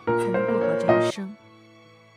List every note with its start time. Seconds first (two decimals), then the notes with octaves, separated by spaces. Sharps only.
0.07 A#2 A#4
0.34 C5
0.48 A#3
0.61 C#5
0.88 A#2 D#5